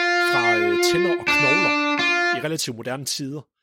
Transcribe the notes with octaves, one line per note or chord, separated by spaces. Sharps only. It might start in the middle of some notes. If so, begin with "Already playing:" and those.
Already playing: F4
D4
F4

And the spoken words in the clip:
fra øh, tænder og knogler i relativt moderne tider.